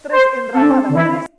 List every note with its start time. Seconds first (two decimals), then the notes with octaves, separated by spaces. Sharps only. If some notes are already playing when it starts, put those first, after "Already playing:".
0.12 C5
0.54 C4 A4
0.62 D4
0.71 C4
0.89 D3
0.96 E3 E4